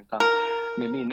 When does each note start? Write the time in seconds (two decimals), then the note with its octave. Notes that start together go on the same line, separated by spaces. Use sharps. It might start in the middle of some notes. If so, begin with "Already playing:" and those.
0.20 A#4